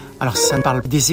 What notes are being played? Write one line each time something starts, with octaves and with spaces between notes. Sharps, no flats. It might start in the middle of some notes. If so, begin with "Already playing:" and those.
Already playing: C#3 F#3
A#4
B4
C#5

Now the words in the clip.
Alors, ça parle des